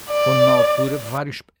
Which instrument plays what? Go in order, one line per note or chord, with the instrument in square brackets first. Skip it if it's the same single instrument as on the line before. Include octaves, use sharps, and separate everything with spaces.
[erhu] D5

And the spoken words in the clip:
onde na altura vários,